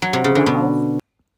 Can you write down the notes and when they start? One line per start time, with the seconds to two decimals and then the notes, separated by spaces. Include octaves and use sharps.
0.02 F#3
0.13 C3
0.24 C#3
0.35 D3
0.46 B2